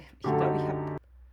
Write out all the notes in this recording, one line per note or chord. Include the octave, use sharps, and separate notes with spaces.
F#2 D3 A3 G4
A4
D#4 G4